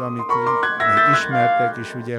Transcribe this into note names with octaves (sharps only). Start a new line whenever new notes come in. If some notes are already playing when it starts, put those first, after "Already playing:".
Already playing: C6 D6 D#6
C6
A#4 B5 C#6
C6 D6
F#6 G#6
E5 G#6 A#6
G6 A6
F#6 G#6
F5